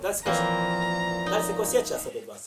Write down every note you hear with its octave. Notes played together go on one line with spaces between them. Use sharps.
A#2 E3 F3 A#3 C4 A#5
D#4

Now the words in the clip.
Da se ko, da li se ko sjeća sad od vas?